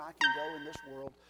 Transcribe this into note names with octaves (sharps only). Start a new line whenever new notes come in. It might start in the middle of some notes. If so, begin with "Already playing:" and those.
A#5 G6